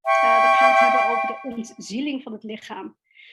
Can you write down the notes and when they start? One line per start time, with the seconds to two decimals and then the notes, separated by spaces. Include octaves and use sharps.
0.06 E5 G5 C#6